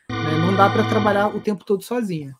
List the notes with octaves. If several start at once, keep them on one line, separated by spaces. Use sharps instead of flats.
A2 B3 C6 D6 F#6 A#6